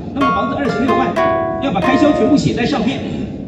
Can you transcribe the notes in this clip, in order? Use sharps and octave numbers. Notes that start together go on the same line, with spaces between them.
D#5 F5 C#6
D5 F5
F4 D#6
E4 F#4
D#4 F4 D#5